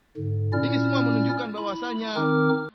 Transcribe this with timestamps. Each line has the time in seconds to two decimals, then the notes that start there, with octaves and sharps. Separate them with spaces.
0.17 G#2 D3
0.53 A#2 C#4 E4 D5 F6
1.58 E4 B5
2.16 D#3 C4 D#4 A#4 D6 F6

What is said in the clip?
Ini semua menunjukkan bahwasanya